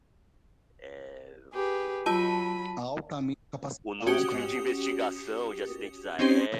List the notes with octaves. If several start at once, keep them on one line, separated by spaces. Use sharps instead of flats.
G4 G#4 B4
F#3 F4 A5 B5 D#7
C#4 F#4 G4 D#6 C#7
C4 C#4 D#4 G4 C5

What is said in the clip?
é, altamente capacitados. O núcleo cara. de investigação de acidentes aéreos.